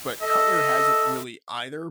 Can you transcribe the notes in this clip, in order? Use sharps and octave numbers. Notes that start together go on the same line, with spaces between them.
A4 D#5 E5